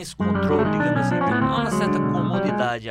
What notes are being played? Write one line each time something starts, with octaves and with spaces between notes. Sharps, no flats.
F#2 G#3
F#2 G3
F#3 G3
A3
D#3 G#3
B1 D4
B1 C#4
F3 D4
C#4
A2 B3
D2 C4
D2 A#3
F#3 G#3
D3
B1
B1
F#3 G3
A#2 G#3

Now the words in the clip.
esse controle, digamos assim. Então há uma certa comodidade